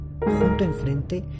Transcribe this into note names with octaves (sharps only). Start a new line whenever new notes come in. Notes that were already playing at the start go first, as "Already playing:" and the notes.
A#4
G#2 G#4
A#4